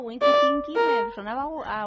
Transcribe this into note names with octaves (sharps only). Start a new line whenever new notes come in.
D5
A#4